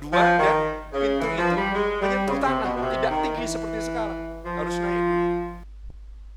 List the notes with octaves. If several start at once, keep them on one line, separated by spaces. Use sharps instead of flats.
F3
D#3
C#3
E3
F3
G3
G#3
G3
C#3
C3
B2
B2
C3
D#3
E3
F3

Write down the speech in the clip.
dua dan pintu itu menyentuh tanah, tidak tinggi seperti sekarang, harus naik dulu.